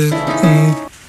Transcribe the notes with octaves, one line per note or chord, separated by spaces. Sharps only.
C#3 E3 A3 D4 E4
C#4 D#4
C#4 D#4